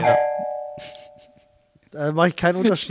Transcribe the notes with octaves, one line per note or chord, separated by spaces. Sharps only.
D5 D#5 F#5 G#5 A5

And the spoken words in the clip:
Ja. da mache ich keinen Ich Unterschied.